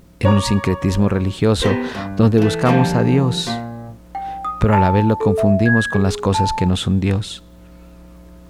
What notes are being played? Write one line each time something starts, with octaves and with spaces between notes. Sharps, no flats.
C#5 A#5 D6
B3 G4 A#4 C5
G2
E3 A3
D#3 F3 G3 A#3 D4
A#2
G5
D#6
A5
A4
E5
G#6
G#4
A5